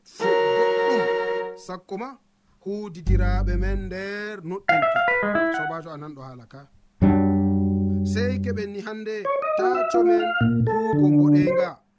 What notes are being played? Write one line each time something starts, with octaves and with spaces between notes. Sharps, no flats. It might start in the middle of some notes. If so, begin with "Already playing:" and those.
F#3 A#4
G1
F5
E5
F5
B4
G#3
E4
F#5
F#2 F#3 G3 D4
C#5
D#5
F#4
E5
F4
F5
A#2
A4
D3
C5